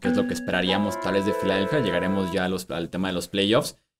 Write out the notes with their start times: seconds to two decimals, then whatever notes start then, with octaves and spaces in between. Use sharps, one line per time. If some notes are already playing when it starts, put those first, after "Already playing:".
0.05 B3 B4 C#5
0.67 E4 C5 G#5
0.84 F4 C#5
1.23 A4 B4 C5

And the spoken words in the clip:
Que es lo que esperaríamos tal vez de Filadelfia. Llegaremos ya al tema de los playoffs.